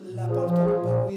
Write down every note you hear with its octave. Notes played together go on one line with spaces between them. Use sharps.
A#2
F3 G#4
F3
F3 G#4
A#2